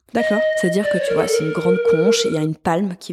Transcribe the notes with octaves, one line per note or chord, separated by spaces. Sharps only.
D#5
D5
C5
C#5
A#4
A4
A#4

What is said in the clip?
D'accord. C'est-à-dire que tu vois, c'est une grande conche et il y a une palme qui